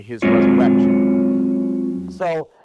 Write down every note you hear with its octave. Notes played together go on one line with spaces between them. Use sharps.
F#3 G#3 C4 C#4 F4 C#5